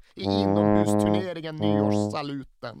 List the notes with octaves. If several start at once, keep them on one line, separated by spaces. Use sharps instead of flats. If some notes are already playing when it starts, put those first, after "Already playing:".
G2
G#2
G#2
G#2